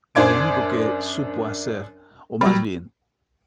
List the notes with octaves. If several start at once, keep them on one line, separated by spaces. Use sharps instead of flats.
F#2 D4 C5 D5 G#6 D7
F#3 G3